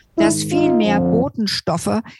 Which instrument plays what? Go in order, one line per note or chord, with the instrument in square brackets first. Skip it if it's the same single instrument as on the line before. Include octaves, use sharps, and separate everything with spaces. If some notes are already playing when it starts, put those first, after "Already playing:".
[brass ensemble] G#2 D#3 D4 E4
D#4 F4
F2 D3 F3